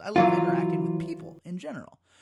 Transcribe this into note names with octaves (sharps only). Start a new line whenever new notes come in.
E3 F#3 F4